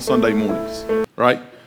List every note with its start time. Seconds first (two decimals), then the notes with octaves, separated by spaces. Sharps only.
0.07 A3
0.49 E4
0.89 A3